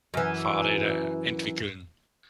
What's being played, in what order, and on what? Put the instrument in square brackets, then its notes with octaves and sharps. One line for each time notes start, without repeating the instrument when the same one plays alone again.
[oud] F#2 E3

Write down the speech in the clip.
Fahrräder entwickeln